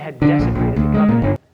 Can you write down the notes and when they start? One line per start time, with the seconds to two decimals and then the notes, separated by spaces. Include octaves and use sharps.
0.22 D3
0.40 A#1
0.55 A#1
0.76 D2
0.94 G#3
1.09 A#2
1.22 G1